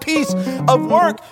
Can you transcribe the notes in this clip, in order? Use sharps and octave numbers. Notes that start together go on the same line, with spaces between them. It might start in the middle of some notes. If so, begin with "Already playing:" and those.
C#5
F#3
C4
D3
D#4
A3
G#3